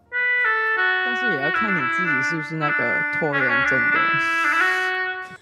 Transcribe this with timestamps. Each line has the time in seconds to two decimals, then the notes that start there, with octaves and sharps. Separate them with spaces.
0.14 B4
0.45 A4
0.78 F#4
1.41 F#4
1.54 E4
1.68 D4
1.80 E4
2.06 D4
2.61 E4
2.69 D4
3.33 C#4
3.40 D4
3.49 C#4
3.65 D4
3.91 D4
3.96 E4
4.45 D4
4.53 E4
4.60 F#4